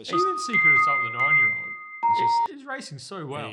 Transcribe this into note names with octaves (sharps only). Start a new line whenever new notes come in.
D#6
C7
D#6
C7
A#5